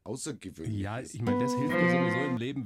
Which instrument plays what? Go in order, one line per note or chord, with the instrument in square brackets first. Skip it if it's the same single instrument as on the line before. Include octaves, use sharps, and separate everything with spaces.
[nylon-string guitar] B3
[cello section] F3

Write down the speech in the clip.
außergewöhnlich ja, ist. Ja, ich meine, das hilft ja sowieso im Leben,